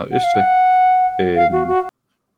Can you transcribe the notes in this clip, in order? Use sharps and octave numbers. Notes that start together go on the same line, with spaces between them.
F#5
F5
F#5
F5
F#4
F#4